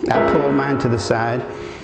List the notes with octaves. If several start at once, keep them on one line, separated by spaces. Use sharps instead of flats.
C#2 A#2 C#3 A#4 B4 E5